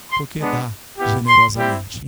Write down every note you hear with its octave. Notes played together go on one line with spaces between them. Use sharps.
C6
G#3 B3 D4
B3 E4 G4
C6
G3 C4 E4 G4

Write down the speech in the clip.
Porque dá generosamente.